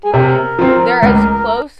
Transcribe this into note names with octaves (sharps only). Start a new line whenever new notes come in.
G#4
C3 A#4
F3 C4
C#2